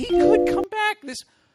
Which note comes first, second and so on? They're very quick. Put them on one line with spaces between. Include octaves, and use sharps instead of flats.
F4 F5 D4 D5 B4